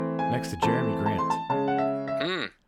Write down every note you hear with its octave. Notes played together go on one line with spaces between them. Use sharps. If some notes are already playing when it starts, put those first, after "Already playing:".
Already playing: E3 A3 C4
G#5
E3 A3 C4 A5
A5
C6
A5
C#3 G#3 C#4 A5
F#5
E5
E5